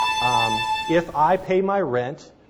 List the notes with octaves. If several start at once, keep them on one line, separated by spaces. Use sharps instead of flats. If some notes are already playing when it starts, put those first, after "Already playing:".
Already playing: A5 B5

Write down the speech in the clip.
Um, if I pay my rent